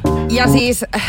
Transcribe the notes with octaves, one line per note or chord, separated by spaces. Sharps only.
D#2
C#3